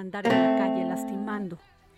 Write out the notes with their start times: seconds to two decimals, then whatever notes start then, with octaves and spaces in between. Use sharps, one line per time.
0.25 A#3
0.30 A3 C4